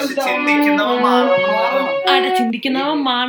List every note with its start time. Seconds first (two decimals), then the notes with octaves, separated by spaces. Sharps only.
0.25 D4
0.86 B3
1.26 C#5
2.04 F#4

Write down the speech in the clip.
ചിന്തിക്കുന്നവൻ